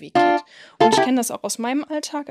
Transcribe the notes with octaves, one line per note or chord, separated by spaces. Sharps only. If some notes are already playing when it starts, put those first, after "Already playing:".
D4 F4
F4 A4
A4
E4 G4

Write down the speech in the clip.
Weg geht. Und ich kenne das auch aus meinem Alltag.